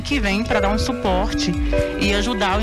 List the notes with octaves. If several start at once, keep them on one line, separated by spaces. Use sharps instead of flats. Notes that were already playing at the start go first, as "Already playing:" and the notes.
Already playing: B3
A4
B3
A4 B4 D5
B3
B3
D4
D4
D4
F#4 B4 D5
D4
F#4
F#4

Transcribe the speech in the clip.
que vêm para dar um suporte e ajudar o